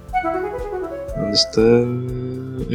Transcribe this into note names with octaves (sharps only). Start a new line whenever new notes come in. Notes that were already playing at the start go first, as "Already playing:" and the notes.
F#5
E4
F#4
G#4
B4
G#4
F#4
E4
C#5
E5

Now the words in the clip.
¿Dónde está?